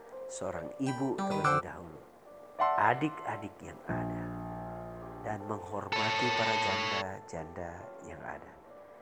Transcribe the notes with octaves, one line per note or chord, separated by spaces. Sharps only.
G5 B5
G3 G4
D#3 B4
D3 C5 F#5 G5 D6 E6 F#6
D5 E5 F#5 A5 C6 E6
A#1
A4 C#5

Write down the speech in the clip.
seorang ibu terlebih dahulu, adik-adik yang ada, dan menghormati para janda-janda yang ada.